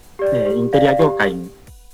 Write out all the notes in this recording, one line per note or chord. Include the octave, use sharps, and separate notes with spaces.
G4 D5
G4
D5 F5
G4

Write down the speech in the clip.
えー、インテリア業界に